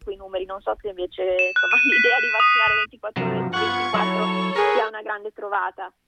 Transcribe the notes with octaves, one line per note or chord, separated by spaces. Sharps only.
E7
F#6
D#7
B6
D#6
G2 C3 F3 F#3
B3 F4 F#5 C#6 G#6 C#7
F#3 E4 A4 C#5
G#4 A#4 B4